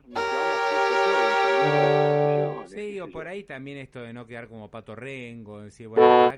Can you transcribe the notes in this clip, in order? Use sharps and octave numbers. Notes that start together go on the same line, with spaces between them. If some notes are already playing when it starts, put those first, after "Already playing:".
G4 A#4 C#5
D3
B2 A4